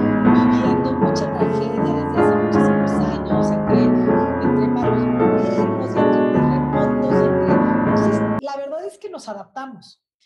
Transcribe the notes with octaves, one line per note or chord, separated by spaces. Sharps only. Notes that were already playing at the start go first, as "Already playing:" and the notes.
Already playing: A1 G#2 G#3 B3
B1 A2 F3 B3
F2 C#3 F3
G#1 F#2 F3 A3 C#4
C#3 F3 A3
F2 D3 F3
A2 G#3 D4 F4 G#4
G#1 G#2 G#3 C#4 F4
D2 D3 F#3
G#1 G#2 F3 G#3
B1 B2 F#3 A3
F2 F3 A3 C#4
C#3 F3 B3
B1 B2 A3
G#2 F#3 A3 F4 A4
A2 F#3 A3
B2 G#3 D4 F#4
D2 D3 F3 B3
B2 G#3 C#4 G#4
F2 C#3 F#3 C#4 F#4
A1 A2 F3 B3 D4
A1 A2 G#3